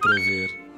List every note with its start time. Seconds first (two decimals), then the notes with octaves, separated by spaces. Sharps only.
0.01 D#6
0.07 F6
0.12 G6
0.17 C#7